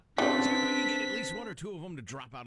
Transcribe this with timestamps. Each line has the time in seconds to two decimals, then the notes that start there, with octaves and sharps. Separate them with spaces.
0.18 C#3 E3 C4 D4 B4 E5 B6